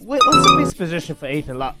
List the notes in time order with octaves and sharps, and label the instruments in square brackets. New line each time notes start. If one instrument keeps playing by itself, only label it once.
[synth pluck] D#6
[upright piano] E2 C#3 F#3 [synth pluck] E6
[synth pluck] D6
D#6